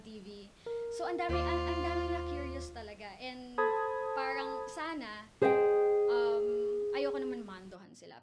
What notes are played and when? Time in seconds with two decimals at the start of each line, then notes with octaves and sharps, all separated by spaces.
0.66 A#4
1.29 D#2 F4 C5 D6
3.58 A4 C5 A5 B5 D#6 G#6
5.42 G#4 C5 D#5 E5 G5